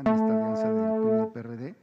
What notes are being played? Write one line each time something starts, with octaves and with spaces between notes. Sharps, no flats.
A3